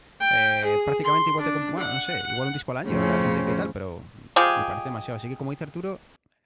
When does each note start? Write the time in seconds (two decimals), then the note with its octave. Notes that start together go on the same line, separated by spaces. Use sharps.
0.20 G5
0.66 G#4
1.04 C6
1.41 D4
1.80 F#5
2.86 F2 A2 C#3 C4 C#4
4.36 F3 G#3 G4 G#4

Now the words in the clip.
Eh, prácticamente igual te, bueno, no sé, igual un disco al año, la gente que tal, pero me parece demasiado. Así que como dice Arturo,